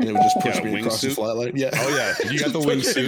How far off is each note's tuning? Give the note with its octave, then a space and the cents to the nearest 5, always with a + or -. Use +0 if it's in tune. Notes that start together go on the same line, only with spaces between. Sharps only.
F#5 +0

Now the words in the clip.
and it would just push me across the wingsuit? flight line. Yeah. Oh yeah, you got the wingsuit.